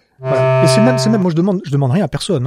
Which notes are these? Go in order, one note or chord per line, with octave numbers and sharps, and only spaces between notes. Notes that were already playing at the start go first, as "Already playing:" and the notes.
C3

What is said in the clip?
Voilà. Et c'est même, c'est même, moi je demande, je demande rien à personne.